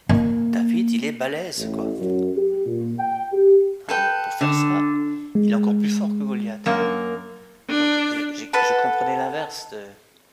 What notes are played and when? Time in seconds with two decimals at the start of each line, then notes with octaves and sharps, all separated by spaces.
0.09 A#3
1.58 A1
1.99 F#2
2.37 G4
2.66 A#2
2.99 G5
3.33 G4
3.89 A4 B4 G5
4.41 D3
5.35 G#3
6.66 F#2 A#3
7.70 D4
8.53 A4 B4 F#5 A5